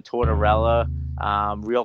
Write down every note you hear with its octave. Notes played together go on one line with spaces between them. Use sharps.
D#2 C3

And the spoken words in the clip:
Tortorella. Um, real